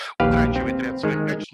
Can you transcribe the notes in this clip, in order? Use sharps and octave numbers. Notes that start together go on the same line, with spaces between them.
A#1 D#2 G4 B4 F5
C4
D#3 G#3